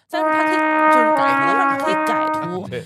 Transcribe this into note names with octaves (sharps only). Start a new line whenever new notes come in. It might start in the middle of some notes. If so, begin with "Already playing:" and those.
D#4
C#4
D#4